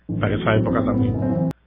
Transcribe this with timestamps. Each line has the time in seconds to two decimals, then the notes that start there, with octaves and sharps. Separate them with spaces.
0.09 A1
0.24 A2
0.39 F#3
0.54 A1 C4
0.66 C4
0.69 A1
0.76 C4
0.85 A2 B3
0.99 F#1 B3
1.14 F#2
1.22 C4
1.29 E3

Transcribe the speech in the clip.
para esa época también.